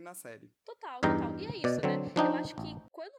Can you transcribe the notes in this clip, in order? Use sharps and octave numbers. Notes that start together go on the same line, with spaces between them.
E2 G2 D#4 G5 A#5
B2 D5
D3 F#3 C4
F3 D4 D#4 G5
A1